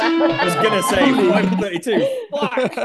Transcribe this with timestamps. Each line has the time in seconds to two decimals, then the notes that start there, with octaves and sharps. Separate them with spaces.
0.02 E4
0.29 C#5
0.42 A4
0.65 C6
0.90 B3
1.06 C4
1.20 G3
1.35 F#3